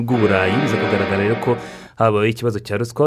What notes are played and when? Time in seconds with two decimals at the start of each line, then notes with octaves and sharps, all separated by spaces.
0.11 E3 F#3 G3 A#3 D#4 F#4